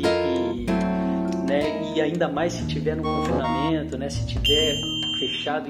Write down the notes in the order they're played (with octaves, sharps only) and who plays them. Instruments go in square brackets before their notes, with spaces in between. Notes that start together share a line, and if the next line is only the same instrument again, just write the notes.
[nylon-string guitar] E4 F4 A4 A#4 D#5 F5
F#3 A3 C4 E4
D#4 E4 A#4
[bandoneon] D#3 C#6
E2 B2 E3 F3
F5 A#5 C#6
[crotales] F7 G7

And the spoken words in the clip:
e, né, e ainda mais se tiver no confinamento, né, se tiver fechado